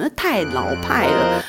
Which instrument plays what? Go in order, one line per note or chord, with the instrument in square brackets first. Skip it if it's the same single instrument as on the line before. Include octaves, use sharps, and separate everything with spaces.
[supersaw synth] F2 F#6 D7
[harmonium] E2 F4 D#5 [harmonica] A#4 C5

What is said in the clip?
那太老派了